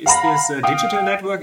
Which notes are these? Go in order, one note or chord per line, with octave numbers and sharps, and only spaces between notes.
F5 F#5 A#5 B5 A#6
F5 G5 D#6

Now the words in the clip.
Is this a digital network?